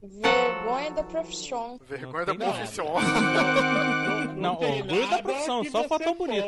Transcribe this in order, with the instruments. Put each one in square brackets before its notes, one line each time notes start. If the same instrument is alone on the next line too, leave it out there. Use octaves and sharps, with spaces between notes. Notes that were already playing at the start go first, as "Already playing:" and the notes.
[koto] F3 F#3 F#4 A4 F#5
[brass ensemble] D#3 [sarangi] C4 [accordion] F#5 D6 F#6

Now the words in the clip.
Vergonha da profissão. Vergonha Não da profissão. Não, Não, tem orgulho da profissão, só foto bonita.